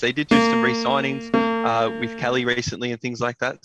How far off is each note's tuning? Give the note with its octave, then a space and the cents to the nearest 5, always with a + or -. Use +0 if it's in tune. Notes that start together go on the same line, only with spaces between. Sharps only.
A#3 -30
A#3 -45